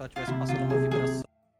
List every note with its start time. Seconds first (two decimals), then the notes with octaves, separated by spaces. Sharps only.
0.16 F4
0.27 C3 E4
0.49 C3 F4
0.70 C3 G#4
0.91 C3 G#4